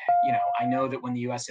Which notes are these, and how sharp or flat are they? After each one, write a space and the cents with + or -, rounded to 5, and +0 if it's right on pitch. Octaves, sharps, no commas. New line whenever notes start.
F5 +10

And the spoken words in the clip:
you know, I know that when the U.S.